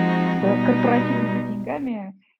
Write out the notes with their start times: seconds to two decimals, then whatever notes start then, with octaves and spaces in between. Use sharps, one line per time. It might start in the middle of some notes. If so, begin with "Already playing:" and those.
Already playing: F3 G#3 C4 D#4 F#4
0.42 B2 G3 B3 D#4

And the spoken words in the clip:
с корпоративными деньгами